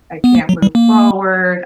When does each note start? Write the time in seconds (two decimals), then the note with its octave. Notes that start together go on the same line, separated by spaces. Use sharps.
0.24 B3
0.35 A#3
0.49 F#3
0.62 G3
0.75 A#3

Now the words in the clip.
I can't move forward.